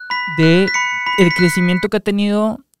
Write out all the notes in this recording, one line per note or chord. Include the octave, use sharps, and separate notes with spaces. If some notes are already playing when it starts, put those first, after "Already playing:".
Already playing: F#6
B5 B6
F#6
B6
B5 C#7
B5 B6
C#7
B6
F#6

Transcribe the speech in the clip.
de el crecimiento que ha tenido